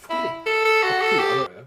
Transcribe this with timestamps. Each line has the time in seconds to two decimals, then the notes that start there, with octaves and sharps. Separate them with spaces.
0.10 E4
0.46 A4
0.65 A4
0.83 F#4
1.02 A4
1.19 G4